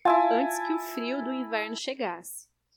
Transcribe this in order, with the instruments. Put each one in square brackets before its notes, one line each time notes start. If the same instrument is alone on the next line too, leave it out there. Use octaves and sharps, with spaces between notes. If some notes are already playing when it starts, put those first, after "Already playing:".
[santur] E4 G#5 A5 [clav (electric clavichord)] F4 E5